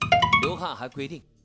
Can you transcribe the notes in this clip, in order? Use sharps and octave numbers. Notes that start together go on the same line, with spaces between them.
D#6
F5
B5
C#6
D#6